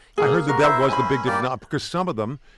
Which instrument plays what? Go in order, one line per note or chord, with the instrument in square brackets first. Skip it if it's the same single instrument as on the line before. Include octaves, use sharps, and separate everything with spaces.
[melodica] A#3 [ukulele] G#4
[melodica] F#4 [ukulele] A#4
[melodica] E4 C5 E5
[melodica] C#4 [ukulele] G#5 B5
[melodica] A#3 G4 D5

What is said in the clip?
I know, heard that that was the big difference. Now, because some of them,